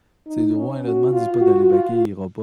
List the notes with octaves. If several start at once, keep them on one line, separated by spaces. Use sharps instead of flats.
D#4
C#4
F#4
F4
F#4
F4